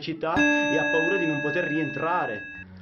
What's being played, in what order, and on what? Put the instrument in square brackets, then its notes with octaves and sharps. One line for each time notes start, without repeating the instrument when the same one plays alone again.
[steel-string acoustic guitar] D4 [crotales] G#6 E7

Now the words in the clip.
città e ha paura di non poter rientrare.